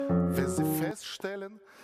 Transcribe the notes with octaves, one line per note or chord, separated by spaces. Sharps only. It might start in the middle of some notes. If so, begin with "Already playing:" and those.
Already playing: C#4
F2
F#3
D#3